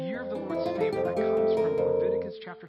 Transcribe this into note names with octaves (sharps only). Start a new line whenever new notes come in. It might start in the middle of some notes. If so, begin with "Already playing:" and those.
Already playing: C4
F2
E3 D4
E4
F2
F4
G3
A4
F2 G4
F4
A3 G4
F2
D3 A#4
F2